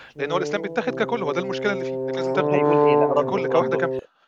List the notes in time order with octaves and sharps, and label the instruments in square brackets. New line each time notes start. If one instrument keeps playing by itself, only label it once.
[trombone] D3
E3
C3
D3
C3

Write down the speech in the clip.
لأن هو الإسلام بيتاخد ككل هو ده المشكلة اللي فيه إنك لازم تاخده هيقول إيه؟ لا رده ككل كواحدة كاملة.